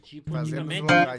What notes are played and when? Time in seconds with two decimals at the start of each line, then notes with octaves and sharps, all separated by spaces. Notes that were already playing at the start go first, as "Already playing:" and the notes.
0.27 D#3
0.89 F3 D4